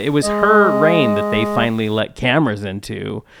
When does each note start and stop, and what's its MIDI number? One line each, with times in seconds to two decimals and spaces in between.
0.23 1.63 56
0.23 1.63 75